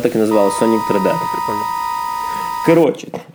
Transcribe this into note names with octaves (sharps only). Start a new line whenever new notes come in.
A#5 B5 D#6